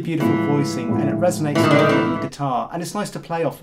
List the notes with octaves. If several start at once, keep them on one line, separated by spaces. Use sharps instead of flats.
A2 E3 F3 G#3 C#4 E4
A2 F3 G#3 C#4 E4
A2 E3 F3 G#3 C#4 E4
D#3
D3
D#3
E3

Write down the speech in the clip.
beautiful voicing and it resonates lovely on the guitar and it's nice to play off